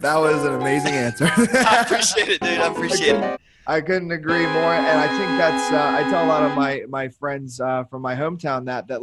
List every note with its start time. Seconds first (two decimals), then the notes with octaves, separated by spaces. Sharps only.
0.23 D#4 A4 B4 C#5 F#5 C6
0.60 F#4 F#5 G#5
0.91 G6
1.25 D#5 B5 D#6 G6
2.41 G#3 C4 F4 F#5
2.56 E4 F#4 G#4 F#5 G#5 C6
2.75 E3 A3 B3
2.90 G4
3.09 G#3 A#3 C#4 E4 F4
3.21 C4 G4 D5 D#5 F#5
4.29 C4 G#4 B4 G#5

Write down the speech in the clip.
That was an amazing answer. I appreciate it, dude. I appreciate I it. I couldn't agree more, and I think that's. Uh, I tell a lot of my my friends uh, from my hometown that that